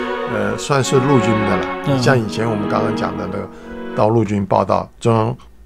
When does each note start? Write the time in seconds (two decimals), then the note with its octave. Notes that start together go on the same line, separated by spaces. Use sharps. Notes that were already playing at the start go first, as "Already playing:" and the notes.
Already playing: B3 F#4 A#4 C#5
0.83 F#3 C#4 F#4 C#5
2.21 D#3 A#3 E4 G#4
3.59 F#3 A#3 E4 B4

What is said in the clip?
呃，算是陆军的啦。嗯。像以前我们刚刚讲的那个到陆军报道，中央